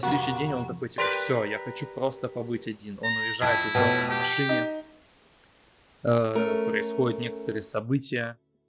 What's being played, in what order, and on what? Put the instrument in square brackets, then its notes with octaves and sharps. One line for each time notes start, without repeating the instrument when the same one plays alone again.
[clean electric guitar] F2 C3 F#4 [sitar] A#3
[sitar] G4 A#4 B4 [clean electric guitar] D5 C6
[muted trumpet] A#5
[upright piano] F2 [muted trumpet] E4
[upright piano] F2 B2
[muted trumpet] G4
[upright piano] D#4
[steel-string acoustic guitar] A3 C#4 A#4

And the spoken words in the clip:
следующий день он такой, типа, все, я хочу просто побыть один. Он уезжает из дома на машине, э, происходят некоторые события,